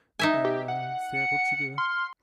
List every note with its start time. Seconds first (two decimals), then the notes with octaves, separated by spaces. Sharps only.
0.19 D#4 E5 G#5
0.45 G4
0.68 F#5
1.14 C#7
1.78 C6 F6